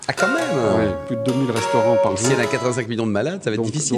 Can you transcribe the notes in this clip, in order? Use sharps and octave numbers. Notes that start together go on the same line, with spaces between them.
F#4 C5 F5
C#4 C#5
A#3
F#3 A#4 C#5
G#3 D#4 F4
E4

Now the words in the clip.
Ah quand même. Ouais, plus de 2000 restaurants par et jour. S'il y en a 85 millions de malades, ça va être donc, difficile.